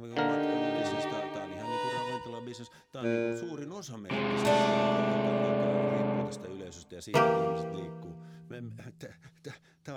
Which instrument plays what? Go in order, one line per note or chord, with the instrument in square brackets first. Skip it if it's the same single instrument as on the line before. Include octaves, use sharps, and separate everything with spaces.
[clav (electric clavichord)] D3 A#3 A#4 [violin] D#4 G4
[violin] B4 A#5
[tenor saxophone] A#2
[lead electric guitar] C3 G#3
[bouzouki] A3 D4
[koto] E3 A#3 G4